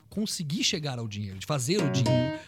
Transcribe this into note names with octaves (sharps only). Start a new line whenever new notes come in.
F#2
D#4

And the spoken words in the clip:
conseguir chegar ao dinheiro, de fazer o dinheiro.